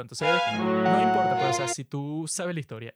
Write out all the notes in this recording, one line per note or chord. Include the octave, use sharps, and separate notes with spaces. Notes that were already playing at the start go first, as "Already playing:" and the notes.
B4 F5 G#5
A2 F#3
F#5
F4 A#4